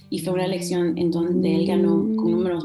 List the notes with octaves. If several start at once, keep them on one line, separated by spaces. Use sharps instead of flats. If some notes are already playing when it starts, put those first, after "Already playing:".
E3
F3
F#3
G3
A3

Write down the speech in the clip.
y fue una elección en donde él ganó con números